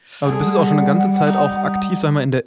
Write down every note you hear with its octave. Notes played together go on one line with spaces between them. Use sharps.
D3 G3 G#4 F#5
D#4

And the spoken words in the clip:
Aber du bist jetzt auch schon eine ganze Zeit auch aktiv, sag mal, in der,